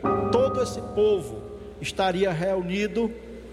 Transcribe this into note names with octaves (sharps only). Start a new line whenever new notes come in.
D#1 G#2 C#4 G4 D6 D#6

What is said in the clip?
todo esse povo estaria reunido